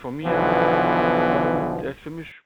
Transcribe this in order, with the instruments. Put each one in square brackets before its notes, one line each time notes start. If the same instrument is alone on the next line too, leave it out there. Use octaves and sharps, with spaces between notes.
[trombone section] B1 D3 E3 F3 B3